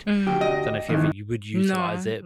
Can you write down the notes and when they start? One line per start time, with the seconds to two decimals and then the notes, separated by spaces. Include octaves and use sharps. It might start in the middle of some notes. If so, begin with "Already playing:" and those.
0.27 D2 G4
0.41 D#5
0.88 F2 D#3 E3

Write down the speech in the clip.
Mm. Don't know if you ever you would utilize it.